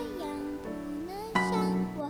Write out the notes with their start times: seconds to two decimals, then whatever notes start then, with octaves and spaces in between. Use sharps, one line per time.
1.35 F#2 B5